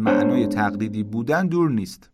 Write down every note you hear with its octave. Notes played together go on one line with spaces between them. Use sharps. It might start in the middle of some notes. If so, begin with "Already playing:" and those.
G#2 B3 D4 C5 C#5